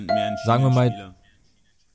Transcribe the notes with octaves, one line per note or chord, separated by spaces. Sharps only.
E5 F5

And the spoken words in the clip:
mehr sagen wir mal. Spieler.